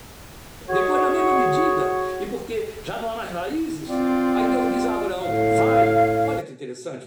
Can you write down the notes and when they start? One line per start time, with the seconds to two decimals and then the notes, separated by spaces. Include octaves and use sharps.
0.68 F#4 G#4 C#5 F#5
3.90 C4 F4 D5
5.24 A2 F5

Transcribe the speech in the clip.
Depois, na mesma medida, e porque já não há mais raízes, Aí Deus diz a Abraão: vai. Olha que interessante.